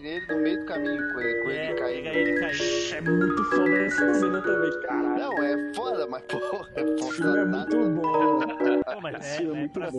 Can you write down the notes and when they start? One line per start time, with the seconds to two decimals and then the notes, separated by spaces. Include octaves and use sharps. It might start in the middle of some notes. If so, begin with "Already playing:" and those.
0.17 A#6
0.29 D#4 A#4 D5 G#6
0.75 D4 G#4 D5 A#6
0.86 G#6
0.99 F#6
1.10 G#6
1.21 F4 A#4 D5 B6
1.68 F4 G#4 B4 D5
2.14 D4 F4 B4 D5 B6
2.26 A#6
2.37 G#6
2.49 A#6
2.60 F4 G#4 D5
3.06 D4 F4 A#4 G#6
3.21 F6
3.30 D#6
3.37 D6
3.51 D4 F#4 B4 G#6
3.66 B6
3.76 A#6
3.91 F#6
3.98 D4 G#4 B4 D5 G#6
4.22 D#6
4.34 F6
4.44 F4 G#4 B4 D5 F#6
4.90 D4 F4 G#4
5.31 A#6
5.36 D4 G#4 D5 G#6
5.83 F#4 A#4 D5
6.29 F#4 D5 G#6
6.75 D#4 A#4 D5
7.10 F6
7.21 D4 F#4 A#4 D5 F#6
7.67 D#4 G#4 D5
8.04 B5
8.14 D#4 A#4 D5 A#5
8.60 D4 F#4 B4 D5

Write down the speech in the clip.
nele no meio do caminho, com ele, com é, ele caindo. pega ele caindo. é muito foda essa cena também, caralho. Não, é foda, mas porra, é O filme é muito bom, mano. Pô, mas é, é é muito pra bom.